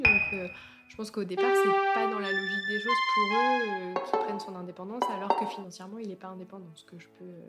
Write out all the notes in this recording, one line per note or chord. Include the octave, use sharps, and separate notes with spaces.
D#7
G4
A6
C6
G#5
C#5
A4
B5
A#5